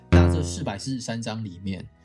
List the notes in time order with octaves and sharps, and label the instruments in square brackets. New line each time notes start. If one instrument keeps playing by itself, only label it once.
[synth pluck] F2